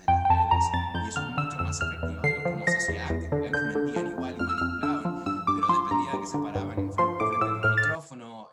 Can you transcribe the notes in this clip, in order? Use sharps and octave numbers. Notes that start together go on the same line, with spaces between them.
F2 G5
G5
F2 A5
F2 A#5
F2 A6
F2 G6
D3 F6
D3 E6
F2 E6
E2 F6
E2
D3 C7
F3
F3 A#6
E2
E2
D3
D3 G6
D3
F3
F2
F2 F6
E6
F2 F6
D3 E6
F3
G2 E6
G2 D6
D6
F3 C6
G2 A#5
G2
D3
G2
G2
F3 C6
A2 D6
D6
A2 E6
A2 F6
A6